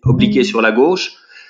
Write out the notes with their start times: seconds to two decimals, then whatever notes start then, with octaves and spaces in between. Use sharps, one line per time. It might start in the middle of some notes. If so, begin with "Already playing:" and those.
0.06 C3
0.12 F3
0.19 G#3